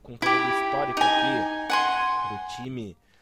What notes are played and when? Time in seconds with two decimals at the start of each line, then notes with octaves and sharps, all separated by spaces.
0.22 E4 G4
0.97 D#4 G#5
1.70 F#5 G#5 C6